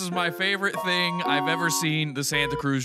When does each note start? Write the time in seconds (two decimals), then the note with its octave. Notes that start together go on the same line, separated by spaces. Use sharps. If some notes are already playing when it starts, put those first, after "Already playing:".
0.12 F4 A4 C5
0.74 D#5 E5 A#5 C#6
1.24 C#4 F#4 F#5
2.33 A1 A#4 B5